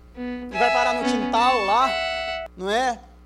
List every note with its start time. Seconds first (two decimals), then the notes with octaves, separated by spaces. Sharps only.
0.16 B3
0.53 E5 G#5
1.02 B3 C#4
1.37 A5 C#6
1.82 E5 F#5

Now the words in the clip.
E vai parar no quintal lá, não é?